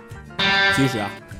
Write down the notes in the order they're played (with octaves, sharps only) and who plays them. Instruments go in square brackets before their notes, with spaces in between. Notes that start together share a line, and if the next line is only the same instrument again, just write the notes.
[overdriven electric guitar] G3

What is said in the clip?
其实啊，